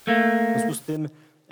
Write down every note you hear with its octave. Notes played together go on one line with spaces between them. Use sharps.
A3 A#3